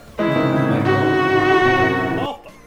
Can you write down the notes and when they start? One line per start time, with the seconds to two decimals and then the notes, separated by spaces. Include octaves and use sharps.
0.18 E3 G#3 E4
0.28 C#3
0.36 C3 D#3
0.52 A2 C#3
0.69 G#2
0.85 G#2 F#4
1.02 G#2
1.24 A2
1.35 G#2
1.52 A2
1.65 C3
1.79 F#2 A2
2.10 E3